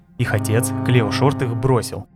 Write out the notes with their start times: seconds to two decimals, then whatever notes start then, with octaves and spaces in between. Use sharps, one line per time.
0.22 G#2 C3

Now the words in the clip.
их отец, Клео Шорт, их бросил,